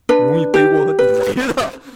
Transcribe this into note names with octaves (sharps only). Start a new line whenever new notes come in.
D4 B4
G4
B4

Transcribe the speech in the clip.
容易背锅和顶雷的，